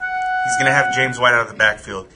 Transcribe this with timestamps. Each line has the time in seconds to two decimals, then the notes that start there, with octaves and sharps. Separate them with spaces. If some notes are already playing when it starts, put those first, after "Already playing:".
0.02 F#5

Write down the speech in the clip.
He's gonna have James White out of the backfield.